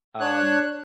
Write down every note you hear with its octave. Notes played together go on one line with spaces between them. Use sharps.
D4 C#5 F#6